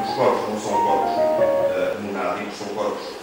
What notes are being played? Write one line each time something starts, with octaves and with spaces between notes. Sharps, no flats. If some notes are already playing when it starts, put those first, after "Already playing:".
Already playing: G5
G#5
A#5
G5
F5
D#5
C#5
C#5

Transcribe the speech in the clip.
os corpos não são corpos uh, monádicos, são corpos